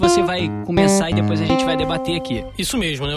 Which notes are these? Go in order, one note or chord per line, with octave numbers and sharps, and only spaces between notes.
F4
G#2
G3
G#2
C4